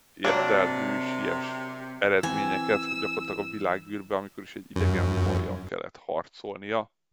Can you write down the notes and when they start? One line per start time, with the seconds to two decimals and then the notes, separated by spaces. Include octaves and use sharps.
0.25 C3 F#3 A#3 D4
2.23 E3 C4 G#5 E6
4.76 F#2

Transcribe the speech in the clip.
ért el hősies eredményeket gyakorlatilag a világűrbe, amikor is egy idegen fajjal kellett harcolnia.